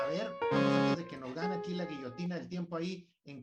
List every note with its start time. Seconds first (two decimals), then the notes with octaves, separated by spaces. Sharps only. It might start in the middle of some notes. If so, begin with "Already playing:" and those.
Already playing: C#5
0.42 A#4
0.51 C#3 G#3 C#4 C5
1.42 G#4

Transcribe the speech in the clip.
A ver, vamos antes de que nos gane aquí la guillotina del tiempo ahí en